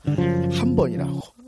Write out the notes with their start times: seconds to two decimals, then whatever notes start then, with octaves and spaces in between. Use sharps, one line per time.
0.07 D3
0.18 F#2 C#3 F3
0.97 C#3